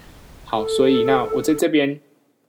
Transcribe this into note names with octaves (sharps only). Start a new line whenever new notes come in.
A4